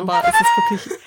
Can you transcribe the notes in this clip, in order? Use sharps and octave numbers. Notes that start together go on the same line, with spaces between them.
A#5
F5
A5
A#5